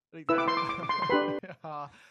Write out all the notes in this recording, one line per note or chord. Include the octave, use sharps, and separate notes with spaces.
E4 B4 E6
D6
C6
D6
D6
D6
C6
C6
D4 G4 B4 B5